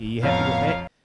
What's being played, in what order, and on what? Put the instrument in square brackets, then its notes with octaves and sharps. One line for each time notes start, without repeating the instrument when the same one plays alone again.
[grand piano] F2 [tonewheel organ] A2 B3 [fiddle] C#5 A#5 [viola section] F5